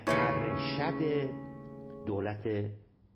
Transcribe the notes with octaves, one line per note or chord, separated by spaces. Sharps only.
D#2 C#3 E3 A3 C#4 C#5